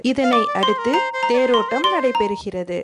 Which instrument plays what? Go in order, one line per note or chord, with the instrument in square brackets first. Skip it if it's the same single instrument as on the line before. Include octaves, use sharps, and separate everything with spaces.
[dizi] F5
[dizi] D5 [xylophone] D6
[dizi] D5
[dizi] C5 [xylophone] C6
[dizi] A#4
[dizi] C5 [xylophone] A#5
[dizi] C5
[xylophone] A#5
[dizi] D5
C5
[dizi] A#4 [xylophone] C6
[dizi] C5
[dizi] D5 [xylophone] C6
[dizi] C5
[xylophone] A#5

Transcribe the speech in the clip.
இதனை அடுத்து தேரோட்டம் நடைபெறுகிறது.